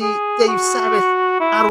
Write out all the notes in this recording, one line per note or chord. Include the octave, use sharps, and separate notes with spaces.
G#4
F#4
E4